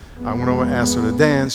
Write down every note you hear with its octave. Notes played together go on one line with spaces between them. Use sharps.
F2 G#3 B3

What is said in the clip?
I went over and asked her to dance.